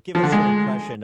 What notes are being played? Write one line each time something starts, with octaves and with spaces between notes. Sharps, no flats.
F3
D3
G#3